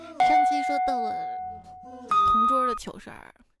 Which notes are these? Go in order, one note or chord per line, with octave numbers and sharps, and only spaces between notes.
F#5
D#6